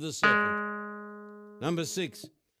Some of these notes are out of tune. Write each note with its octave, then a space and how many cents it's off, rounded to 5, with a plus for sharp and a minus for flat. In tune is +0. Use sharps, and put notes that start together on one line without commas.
G#3 +0 D5 -30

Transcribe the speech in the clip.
the serpent. Number six,